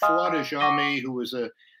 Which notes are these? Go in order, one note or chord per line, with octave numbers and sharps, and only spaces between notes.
D#5 F5 G#5 C6 D#6 F6
F#5 C#6 D6 A#6 D#7 G7